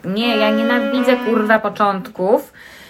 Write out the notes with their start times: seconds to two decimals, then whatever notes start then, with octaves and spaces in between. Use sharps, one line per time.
0.20 C#4
0.94 B3